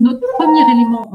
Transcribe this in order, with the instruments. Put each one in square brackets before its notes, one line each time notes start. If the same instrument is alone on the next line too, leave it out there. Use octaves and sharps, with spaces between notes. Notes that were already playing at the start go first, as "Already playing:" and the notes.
[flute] B4
C5
G5
F#5
A#5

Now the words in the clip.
notre premier élément